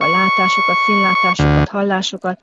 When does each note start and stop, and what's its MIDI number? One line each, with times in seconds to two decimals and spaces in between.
0.01 1.14 85
1.15 1.32 85
1.39 1.64 38